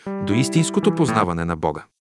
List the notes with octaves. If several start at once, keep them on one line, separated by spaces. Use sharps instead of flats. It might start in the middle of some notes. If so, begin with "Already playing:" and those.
G3
E4
E4
E3
A2